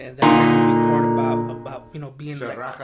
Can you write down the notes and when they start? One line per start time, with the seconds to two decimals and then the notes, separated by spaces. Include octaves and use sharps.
0.22 A#2 D3 D#4